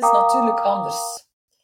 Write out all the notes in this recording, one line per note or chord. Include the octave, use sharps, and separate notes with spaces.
A#4 F5 G5 A#5 D6 D#6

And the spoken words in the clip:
is natuurlijk anders.